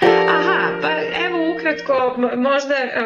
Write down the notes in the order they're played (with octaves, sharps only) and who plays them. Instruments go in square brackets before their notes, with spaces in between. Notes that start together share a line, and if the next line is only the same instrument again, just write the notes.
[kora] F3 D4 A4 [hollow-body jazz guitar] G4 F#5 [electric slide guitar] A#4